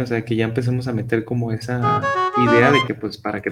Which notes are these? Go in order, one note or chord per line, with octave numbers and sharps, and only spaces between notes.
G#4
C#5
F#4
G#4
D4
B3
C6